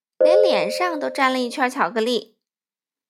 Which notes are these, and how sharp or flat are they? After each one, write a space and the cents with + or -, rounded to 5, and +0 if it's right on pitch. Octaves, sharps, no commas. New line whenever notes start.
C5 +0 D#5 -40